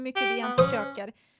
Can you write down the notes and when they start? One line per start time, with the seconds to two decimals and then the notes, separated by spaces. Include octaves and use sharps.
0.16 G4
0.42 B3
0.58 C#4 C5 D#6